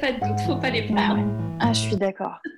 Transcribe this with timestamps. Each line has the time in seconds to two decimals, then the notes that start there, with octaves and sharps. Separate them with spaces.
0.21 G#2 F#5
0.45 E3
0.68 G#2
0.92 G#3
1.15 A2
1.39 E3
1.62 A2